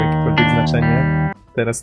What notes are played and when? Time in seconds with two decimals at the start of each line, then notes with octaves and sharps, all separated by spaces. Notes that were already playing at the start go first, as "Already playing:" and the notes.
Already playing: D#2 D#3
0.38 D#2 D4
0.82 G3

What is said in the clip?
jakiekolwiek znaczenie. Teraz